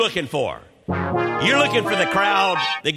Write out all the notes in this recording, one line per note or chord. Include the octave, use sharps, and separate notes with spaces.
F#2 C#3 F3
A#2 D#3 F4 G#4
E4 D5 G5
A#4 D#6
G5 A5 A#5 C#6 D#6 G6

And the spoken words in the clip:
looking for? You're looking for the crowd that